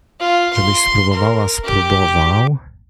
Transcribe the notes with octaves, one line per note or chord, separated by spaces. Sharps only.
F4
C6
A#4
G4